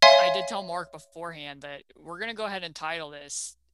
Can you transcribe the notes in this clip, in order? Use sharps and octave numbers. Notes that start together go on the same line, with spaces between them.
C#5 E5 F5 G#5 C6